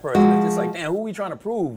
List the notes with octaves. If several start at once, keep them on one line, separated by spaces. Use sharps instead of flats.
F3 G#3 F#4